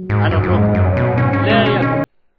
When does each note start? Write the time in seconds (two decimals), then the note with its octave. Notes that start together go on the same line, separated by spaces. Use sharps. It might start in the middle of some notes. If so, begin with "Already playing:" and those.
Already playing: F#3
0.09 G#2
0.31 F#2
0.43 F#2
0.52 G#2 G#3
0.75 F#2
0.85 F#3
0.97 B2
1.17 G#2 C#4
1.33 C#4
1.49 B2 G#3
1.66 C#4
1.73 C#3
1.82 D#3 C#4